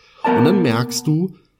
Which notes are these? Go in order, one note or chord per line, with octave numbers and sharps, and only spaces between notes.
A#3 B3 A#4 D5 A5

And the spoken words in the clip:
Und dann merkst du,